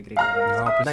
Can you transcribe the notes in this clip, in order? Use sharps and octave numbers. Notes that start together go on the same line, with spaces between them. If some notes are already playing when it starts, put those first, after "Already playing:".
F5 A#5 F6
A#4
E5 D#6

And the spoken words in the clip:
grillaren. Ja precis.